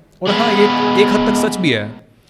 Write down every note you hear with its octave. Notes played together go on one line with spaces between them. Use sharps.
G#3 B3